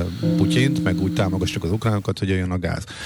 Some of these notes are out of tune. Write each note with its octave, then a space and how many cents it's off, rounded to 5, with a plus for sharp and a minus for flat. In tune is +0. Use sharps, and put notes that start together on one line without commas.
E3 +40 D#4 -35